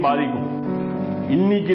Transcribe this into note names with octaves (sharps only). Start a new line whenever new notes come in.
B3
D3
F#3
G2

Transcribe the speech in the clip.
பாதிக்கும். இன்னைக்கு